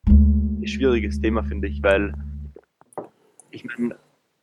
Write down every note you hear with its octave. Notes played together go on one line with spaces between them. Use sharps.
D2 G#3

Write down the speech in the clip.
schwieriges Thema, finde ich, weil ich meine,